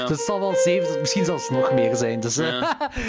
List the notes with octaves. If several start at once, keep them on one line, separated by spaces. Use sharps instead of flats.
A#4
C5
A#4
A#4
C4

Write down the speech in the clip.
dus het zal wel zeven, misschien zelfs nog meer zijn. Dus Ja.